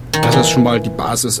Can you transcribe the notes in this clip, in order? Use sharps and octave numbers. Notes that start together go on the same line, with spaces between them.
D#3
A#2
E3